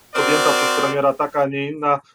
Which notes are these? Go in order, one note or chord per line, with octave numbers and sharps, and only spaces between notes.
C4 F#4 A#4 C5 D5